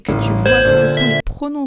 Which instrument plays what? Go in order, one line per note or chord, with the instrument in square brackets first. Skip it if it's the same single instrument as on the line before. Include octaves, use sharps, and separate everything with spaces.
[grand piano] A1
[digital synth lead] C5 [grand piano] G#6 F#7
[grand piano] A#2 D3
[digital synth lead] E5